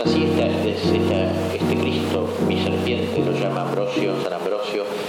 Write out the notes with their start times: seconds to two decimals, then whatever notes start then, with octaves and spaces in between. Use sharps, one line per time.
0.05 F#2 D#3 A#3 F4
0.83 F#2 D#3 A#3 F4
1.60 F#2 D#3 F#3 A#3
2.39 F#2 D#3 F#3 A#3
3.17 C#3 F#3 A#3 D#4 F#4
3.95 C#3 F#3 A#3 D#4 F#4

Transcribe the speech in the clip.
Así este Cristo, mi serpiente, lo llama Ambrosio, San Ambrosio,